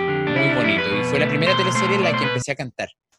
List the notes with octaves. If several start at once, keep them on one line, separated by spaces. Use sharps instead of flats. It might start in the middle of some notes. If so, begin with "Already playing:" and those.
Already playing: F2 G4
D3
D4
G3 E4
D4
F2 E4
B4
B2
A3
B2 C5
A3 C5
B2 D5
C5
B4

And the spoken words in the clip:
muy bonito. Y fue la primera teleserie en la que empecé a cantar.